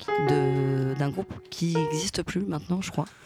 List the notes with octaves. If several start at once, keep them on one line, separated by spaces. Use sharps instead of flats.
G#4
F#4
A#4